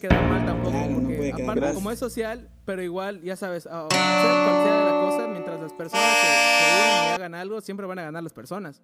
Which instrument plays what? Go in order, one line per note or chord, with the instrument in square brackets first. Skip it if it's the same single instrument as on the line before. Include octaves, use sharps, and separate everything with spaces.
[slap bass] A#1 D#2 A#2
[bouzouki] F#3 D4
[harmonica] A#3 D4